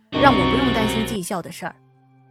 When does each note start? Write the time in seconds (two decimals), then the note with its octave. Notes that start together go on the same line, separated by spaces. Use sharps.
0.14 B1 F2 C3 D#3 D4 F#4 A#4 C#6